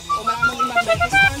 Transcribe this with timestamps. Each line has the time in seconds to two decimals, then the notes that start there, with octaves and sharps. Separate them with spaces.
0.09 D6
0.26 E6
0.42 F6
0.59 E6
0.75 F5
0.87 E5
0.99 F5
1.12 G5